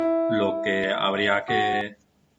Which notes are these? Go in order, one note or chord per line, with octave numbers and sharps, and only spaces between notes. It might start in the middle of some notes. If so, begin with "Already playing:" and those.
Already playing: E4
F#4